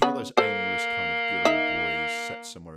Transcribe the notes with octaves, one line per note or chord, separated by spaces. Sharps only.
C#3 B3 B5
A#3 A4 C5
D#4 E5